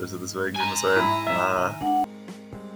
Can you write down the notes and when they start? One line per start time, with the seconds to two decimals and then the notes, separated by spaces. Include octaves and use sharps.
0.56 G#5 A#5
0.96 E4
1.27 E5
1.81 D4 F#5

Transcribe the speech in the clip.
Also das war irgendwie immer so ein. Uh,